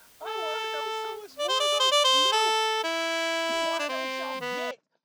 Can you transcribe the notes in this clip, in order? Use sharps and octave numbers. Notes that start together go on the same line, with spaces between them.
A4
D5
C5
D5
C5
D5
C5
A4
E4
D4
C4
B3